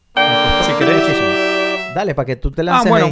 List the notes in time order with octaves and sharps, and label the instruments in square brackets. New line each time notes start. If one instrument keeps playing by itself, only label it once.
[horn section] D3 A#3 [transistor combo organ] D5 [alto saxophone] G5
[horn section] F#3 E5 [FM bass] E4 [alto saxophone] G4